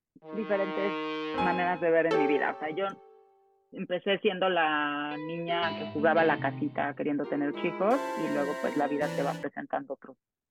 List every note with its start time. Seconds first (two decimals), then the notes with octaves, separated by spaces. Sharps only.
0.24 D#3
1.34 C4 G#5
2.11 G4 A4 C#5
5.11 B4
5.48 F4 G4
5.62 G#2 E5 B5
5.98 A3
6.16 D#3 D#4 F#4 A4 D#5
6.39 C3
7.24 F4 G4 A#4
7.54 G#3 E4
7.91 C#4 E4 C5 A5
8.20 C#4 A#5
8.62 B3 C4 A#4
9.01 E3 D4 E5 B5